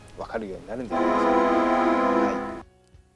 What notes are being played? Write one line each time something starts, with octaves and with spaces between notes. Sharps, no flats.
G#3 B3 C4 E4 F4